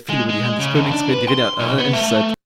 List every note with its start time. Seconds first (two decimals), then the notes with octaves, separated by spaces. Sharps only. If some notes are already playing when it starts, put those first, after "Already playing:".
0.10 G#3
0.29 G#3
0.60 C#3
0.75 D#2
0.91 D4
1.11 B4
1.28 C6
1.60 B1
1.78 B3
1.93 A3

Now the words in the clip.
viel über die Hand des Königs reden. Die reden ja äh, endlich seit,